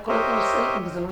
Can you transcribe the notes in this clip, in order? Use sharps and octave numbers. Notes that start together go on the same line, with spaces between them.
G4 A#4 C5 C#5 D#5 E5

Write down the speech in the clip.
כל הזמן עושה לנו, וזה לא